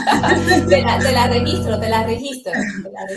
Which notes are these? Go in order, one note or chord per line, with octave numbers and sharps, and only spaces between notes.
F#1 B2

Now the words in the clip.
te, la, registro, te la registro.